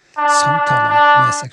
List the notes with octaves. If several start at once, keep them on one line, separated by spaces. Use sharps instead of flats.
D4
D4
D4